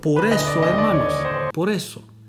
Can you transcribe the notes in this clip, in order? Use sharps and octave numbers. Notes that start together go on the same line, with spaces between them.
D3 B4
D#5
D3
D5
D#2 D#5
D#2 D5
C#5
D3
C#5
D3 C5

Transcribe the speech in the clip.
Por eso, hermanos, por eso.